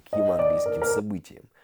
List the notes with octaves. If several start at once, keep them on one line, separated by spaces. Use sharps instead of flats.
D#5
D5
A#4
A#4